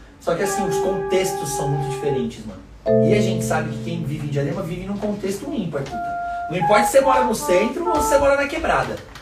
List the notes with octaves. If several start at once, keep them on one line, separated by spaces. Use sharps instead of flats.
G4 G#5
B2 A3 A4 C5 E5
F5
G#5
A5
D4
A4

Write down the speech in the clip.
Só que assim, os contextos são muito diferentes, mano. E a gente sabe que quem vive em Diadema vive num contexto ímpar, puta. Não importa se você mora no centro ou se você mora na quebrada.